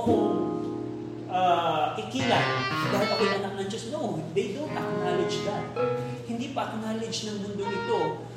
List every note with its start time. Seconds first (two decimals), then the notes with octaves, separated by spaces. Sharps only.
0.06 A#3 C#4 D#4 F4 G#4
2.20 A#2
2.33 C3
2.57 G4
2.71 D#3
2.83 B1
3.02 A4
3.19 G3
4.67 E2 D#3 G#3
5.76 C3 B3 A#4 B4 G#5
7.64 A#4